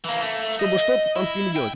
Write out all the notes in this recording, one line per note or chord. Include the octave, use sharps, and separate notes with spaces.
E3 A#3
A3
D#5
E4
G5